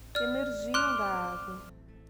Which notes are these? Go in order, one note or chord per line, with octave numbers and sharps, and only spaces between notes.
D5 F6
C6 D6 F6 F#6